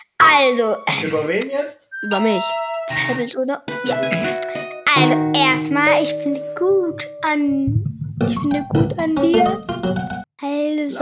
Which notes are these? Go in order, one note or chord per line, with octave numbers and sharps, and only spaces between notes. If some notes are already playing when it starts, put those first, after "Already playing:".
C#6
G6
E5 A#5
C3 D#3 A#6
B4
E5
G#5
F#4
D#5
D#3 F#4
D5
A#1
C#6
G5
C#2
B5
C#4
A3
D#5
F4
F#3
F#5
F#5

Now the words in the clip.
Also, Über wen jetzt? Über mich. Pebbles, oder? Ja. Also, erstmal, ich finde gut an. Ich finde gut an dir. Also.